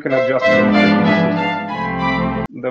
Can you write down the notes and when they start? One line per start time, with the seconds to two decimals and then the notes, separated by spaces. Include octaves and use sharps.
0.10 C5 E5
0.41 G#2 F3 B3 D4 C5 E5
0.74 D5 F5
1.04 E5 G#5
1.37 F5 A5
1.68 C2 C3 F3 A3 C4 G#5 B5
2.00 B5 D6